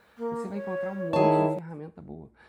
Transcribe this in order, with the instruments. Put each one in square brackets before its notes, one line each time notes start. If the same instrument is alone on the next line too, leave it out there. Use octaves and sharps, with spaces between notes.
[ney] A#3
C#5
[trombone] D#3 [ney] E4 [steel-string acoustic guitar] G#4 A5 [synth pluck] C#5